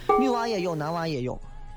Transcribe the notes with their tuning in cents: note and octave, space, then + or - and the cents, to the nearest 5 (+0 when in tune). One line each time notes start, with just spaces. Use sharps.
G#4 +0 G5 -40